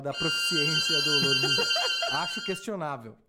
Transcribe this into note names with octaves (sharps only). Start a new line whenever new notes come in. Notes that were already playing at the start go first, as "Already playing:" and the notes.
F6 G6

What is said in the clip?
da proficiência do Louro José. acho questionável.